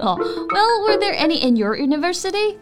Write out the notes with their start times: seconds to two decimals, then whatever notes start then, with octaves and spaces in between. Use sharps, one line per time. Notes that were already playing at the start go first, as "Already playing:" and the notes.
0.17 E4 F4 A4 A#4
0.37 E4
0.50 D#6 E6 C#7
0.69 G#6
0.88 E4 F#4 G4 A4 B4 C#5
1.23 D5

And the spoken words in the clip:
哦 Well, were there any in your university?